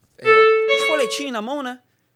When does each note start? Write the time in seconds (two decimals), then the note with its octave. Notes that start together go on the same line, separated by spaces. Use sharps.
0.25 A4
0.69 C#5